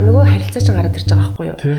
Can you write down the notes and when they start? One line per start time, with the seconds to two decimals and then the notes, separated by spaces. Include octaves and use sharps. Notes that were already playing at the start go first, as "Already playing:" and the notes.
Already playing: G2
0.60 G2
0.76 F#2
1.06 G2